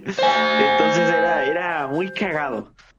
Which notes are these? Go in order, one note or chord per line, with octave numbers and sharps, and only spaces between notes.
C5 G#5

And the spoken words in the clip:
Entonces era, era muy cagado,